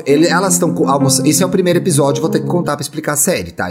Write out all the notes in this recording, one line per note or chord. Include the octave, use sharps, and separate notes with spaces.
C4
F3
F3
C4
C4
C4
C#3
F3
G#3
C#3
C#3
A#4
G#3
C#3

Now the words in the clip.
ele- elas estão almoçando. Esse é o primeiro episódio, vou ter que contar pra explicar a série, tá?